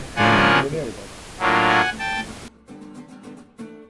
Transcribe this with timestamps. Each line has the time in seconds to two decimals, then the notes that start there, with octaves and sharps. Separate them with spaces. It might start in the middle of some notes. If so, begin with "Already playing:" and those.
0.16 C#3 F3 A#3 D4 F4 F#5 G#5
1.38 A2 F#3 A#3 D4 F4
1.68 F#5 G#5
1.99 G5 A5